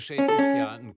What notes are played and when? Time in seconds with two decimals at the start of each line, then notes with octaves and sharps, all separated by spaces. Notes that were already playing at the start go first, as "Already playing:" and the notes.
0.18 C#4
0.28 A4
0.39 C#4